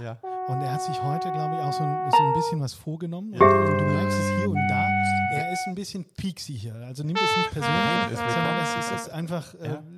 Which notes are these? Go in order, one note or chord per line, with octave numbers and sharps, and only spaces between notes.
F#4
A#4 A5 A#5
E2 G2 G4 G#4 C5 E5
F#5
A4
A#3
A#3